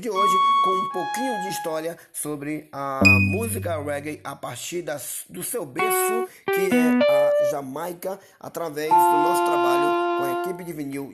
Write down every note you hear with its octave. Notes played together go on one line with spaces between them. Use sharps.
C#6
G#5
G2 D#7
F#4
G4
B3
D5
F4 A5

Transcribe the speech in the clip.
de hoje com um pouquinho de história sobre a música reggae a partir das, do seu berço, que é a Jamaica, através do nosso trabalho com a equipe de vinil